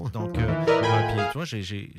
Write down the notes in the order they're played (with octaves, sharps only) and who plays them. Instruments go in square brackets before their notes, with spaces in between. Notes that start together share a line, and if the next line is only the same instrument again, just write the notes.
[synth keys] F3
D#2 A#2
D#3 E3
E4 A#4 B4 D5 D#5
A2 F4 G5 G#5 B5
G#4 F5